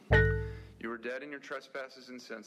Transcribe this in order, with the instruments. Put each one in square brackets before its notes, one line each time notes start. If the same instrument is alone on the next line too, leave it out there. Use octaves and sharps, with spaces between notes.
[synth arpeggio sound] B1 G#2 D#3 A4 F#6 A#6